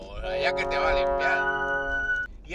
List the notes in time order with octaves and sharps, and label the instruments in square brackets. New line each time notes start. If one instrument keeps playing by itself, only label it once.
[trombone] C#3 [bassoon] F#3
[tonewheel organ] F#6